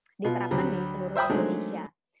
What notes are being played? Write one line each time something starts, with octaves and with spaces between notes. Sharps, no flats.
B2 F4
D2 F#3 G3
C5 E5 G5 B5 D#6
D#3 F#3 G#3 A3 C4 D4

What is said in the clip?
diterapkan di seluruh Indonesia.